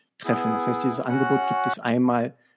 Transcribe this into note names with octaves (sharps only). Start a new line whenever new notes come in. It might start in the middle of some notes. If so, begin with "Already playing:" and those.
B3 E4 G#4
C#4 F#4 F#5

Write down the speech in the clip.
treffen. Das heißt, dieses Angebot gibt es einmal